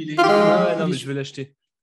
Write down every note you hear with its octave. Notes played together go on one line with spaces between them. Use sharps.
F4
G4
G#3